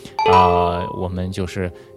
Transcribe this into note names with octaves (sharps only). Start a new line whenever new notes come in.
A5
A4
B5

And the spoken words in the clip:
呃，我们就是